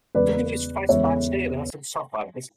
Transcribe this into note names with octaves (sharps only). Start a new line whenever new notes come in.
E2 C#3 G#3 B4 D5
E2 C#3 G#3 C#5 E5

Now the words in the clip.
tudo isso faz parte da herança dos safávidas.